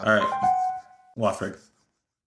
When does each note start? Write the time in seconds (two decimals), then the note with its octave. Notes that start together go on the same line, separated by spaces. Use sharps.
0.21 C6
0.32 G5
0.43 F#5